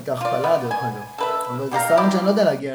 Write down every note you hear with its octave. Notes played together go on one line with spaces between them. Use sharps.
F4 D5
B3
G#5
A4 B4 E5
B2 G4 F5 A#5
E4 G4 D5